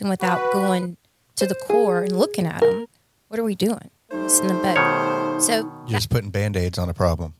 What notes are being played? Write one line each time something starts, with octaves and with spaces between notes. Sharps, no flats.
F#4 B4
C5
G#4
A#4
G3 A3 D#4 C5
B2 D#3 C#5